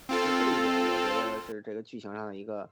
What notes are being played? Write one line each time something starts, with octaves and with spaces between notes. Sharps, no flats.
C4 F4 A4